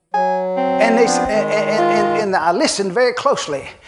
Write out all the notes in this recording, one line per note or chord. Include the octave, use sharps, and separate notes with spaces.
F#3 G#5
C4
F3 B3 D4
D#3 G#3
F4